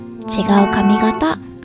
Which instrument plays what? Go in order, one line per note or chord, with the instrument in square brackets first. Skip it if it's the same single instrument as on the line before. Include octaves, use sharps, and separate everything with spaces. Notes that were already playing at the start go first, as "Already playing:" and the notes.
[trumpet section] A3
[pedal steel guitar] F#4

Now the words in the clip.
う髪型